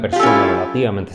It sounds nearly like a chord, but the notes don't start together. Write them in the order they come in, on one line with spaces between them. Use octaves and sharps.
F4 G4 A4 C#4 E4